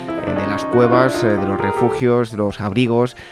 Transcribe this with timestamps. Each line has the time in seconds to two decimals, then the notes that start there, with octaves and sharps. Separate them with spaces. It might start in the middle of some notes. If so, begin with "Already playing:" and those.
Already playing: C3 F3
0.08 E4
0.18 D#4
0.27 D4
0.36 C#4 D#4
0.73 F#4
0.82 F4
0.92 D4 E4
1.14 D#4 F4
1.37 F4 G4
1.59 G#4 A#4
1.76 G4 A4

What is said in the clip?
de las cuevas, de los refugios, de los abrigos,